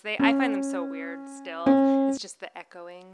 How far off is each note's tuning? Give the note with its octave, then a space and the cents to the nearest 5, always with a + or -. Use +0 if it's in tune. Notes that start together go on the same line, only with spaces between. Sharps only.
C#4 -15
C#4 -35